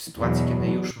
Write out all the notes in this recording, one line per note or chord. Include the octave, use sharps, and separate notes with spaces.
E2 B2 F#3